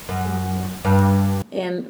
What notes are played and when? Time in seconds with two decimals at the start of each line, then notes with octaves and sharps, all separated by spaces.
0.09 F#2
0.85 G2